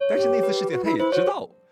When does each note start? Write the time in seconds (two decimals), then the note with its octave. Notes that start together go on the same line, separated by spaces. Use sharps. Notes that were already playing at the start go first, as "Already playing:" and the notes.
Already playing: C#5
0.14 G4
0.43 B4
0.71 F#4
0.85 E4
0.99 E4 C5
1.12 F#4 C#5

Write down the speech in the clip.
但是那次事件，他也知道